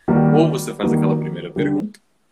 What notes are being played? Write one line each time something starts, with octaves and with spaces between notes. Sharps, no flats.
D#3 G3 A#3 D#4 F#4
D#3 G3 A#3 D#4 F#4
D3 G3